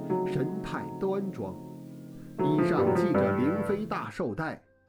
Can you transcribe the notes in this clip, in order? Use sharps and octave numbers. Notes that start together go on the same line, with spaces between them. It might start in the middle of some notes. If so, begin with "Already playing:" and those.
Already playing: C#3 F3 A3 C4 D#4
F#3
C#3 E3 F#3 A3
F3
G2 G3
F#3
F3
G2 G3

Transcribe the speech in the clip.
神态端庄，衣上系着灵妃大绶带，